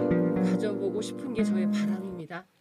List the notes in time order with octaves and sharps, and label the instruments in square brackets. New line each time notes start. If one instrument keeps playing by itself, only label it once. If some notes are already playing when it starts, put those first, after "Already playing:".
Already playing: [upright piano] A#2 G3 B3 D4
[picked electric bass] F3
F#3
G#3